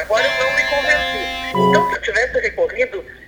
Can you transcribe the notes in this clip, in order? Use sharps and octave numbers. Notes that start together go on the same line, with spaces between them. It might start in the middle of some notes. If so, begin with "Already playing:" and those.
C4 C#5 E5 A#5 G#6 A6
C5 F5
C3 F#3 G#4 B5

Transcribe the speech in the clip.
Agora eu não me convenci. Então, se eu tivesse recorrido